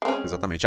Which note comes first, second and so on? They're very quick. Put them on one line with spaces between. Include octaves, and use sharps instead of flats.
G#3 C4 C#4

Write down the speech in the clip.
Exatamente.